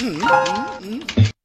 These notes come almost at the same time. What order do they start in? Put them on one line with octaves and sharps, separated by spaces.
A#5 F6 C5 G#5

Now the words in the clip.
Mhm, mh, mh.